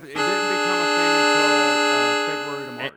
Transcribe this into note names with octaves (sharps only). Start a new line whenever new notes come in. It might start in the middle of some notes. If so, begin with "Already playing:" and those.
D4 G#4 E6 F#6